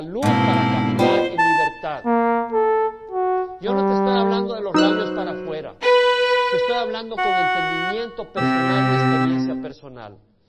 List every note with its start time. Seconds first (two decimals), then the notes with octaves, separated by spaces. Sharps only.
0.23 G#2 B2 A#3 C4 E4 A5
0.53 E2
0.99 G3 B3 F4 C5 D#5
1.38 A5
2.06 A#3
2.53 A4
3.11 F#4
3.66 G3
4.74 F#3 D#4 B4 C5 E6 F#6
5.82 B4
7.18 F#4 F#5
8.37 C3 G4 E6